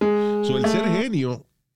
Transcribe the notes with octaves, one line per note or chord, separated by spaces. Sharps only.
G#3
A3